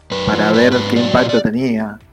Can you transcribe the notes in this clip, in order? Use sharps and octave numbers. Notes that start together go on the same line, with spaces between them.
F#2 B4
F3
G#2 B4
D5
G#2 B4
F#3 D5
A#2 D5
D5